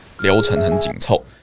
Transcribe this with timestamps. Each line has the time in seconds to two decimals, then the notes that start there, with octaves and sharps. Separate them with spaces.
0.19 F6
0.40 G#4
0.57 E5
0.72 G#5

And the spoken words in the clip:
流程很紧凑。